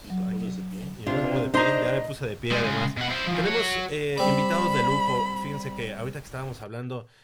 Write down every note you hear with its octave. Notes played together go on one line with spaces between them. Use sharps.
F#3
C3 D4 F4
D4 D#4 C5 D#5 A#5
G3 G#3
C#3 G#3
B2 F#5
E4 C5
E3 F3
F#4 C#5
G3 C4 D5 B5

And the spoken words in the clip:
¿Y te aquí. pones de pie? Y me Bueno, pongo de pie. Ya me puse de pie además. Tenemos eh, invitados de lujo. Fíjense que ahorita que estábamos hablando